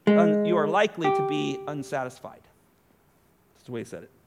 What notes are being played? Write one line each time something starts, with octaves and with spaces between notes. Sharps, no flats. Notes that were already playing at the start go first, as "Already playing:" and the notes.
G#3
G4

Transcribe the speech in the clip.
un, you are likely to be unsatisfied. That's the way he said it.